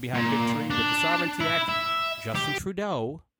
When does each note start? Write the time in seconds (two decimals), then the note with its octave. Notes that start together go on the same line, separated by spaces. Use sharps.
0.14 A#2
0.70 D4
1.41 E4
1.69 E5
2.35 G4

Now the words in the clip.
behind victory with the Sovereignty Act. Justin Trudeau